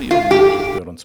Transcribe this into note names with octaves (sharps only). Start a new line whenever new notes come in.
F4
G4